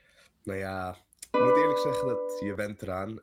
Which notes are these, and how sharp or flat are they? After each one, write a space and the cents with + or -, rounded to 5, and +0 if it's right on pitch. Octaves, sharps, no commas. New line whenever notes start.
D4 +10 B4 +10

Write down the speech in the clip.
Nou ja, moet eerlijk zeggen dat je went eraan.